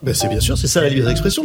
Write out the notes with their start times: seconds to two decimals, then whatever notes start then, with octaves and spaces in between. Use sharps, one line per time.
0.20 F4 D5 G5
0.36 B1 F2 B2
0.80 B2 A#6
1.06 G#1 D3 E3 F4 E5 F6